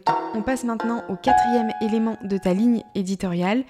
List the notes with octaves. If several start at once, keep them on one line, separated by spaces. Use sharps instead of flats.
E3 F#4 A#5
F3
F#5 G#5